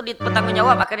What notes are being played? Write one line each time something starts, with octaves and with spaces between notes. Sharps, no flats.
G#2 F#3 D5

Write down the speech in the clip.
bertanggungjawab akan